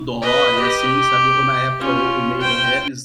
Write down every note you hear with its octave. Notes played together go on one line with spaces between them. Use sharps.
B4 D#5
G4
C#4 F4
C5 G5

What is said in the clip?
Dória, assim, sabe? Ou na época o, o Meirelles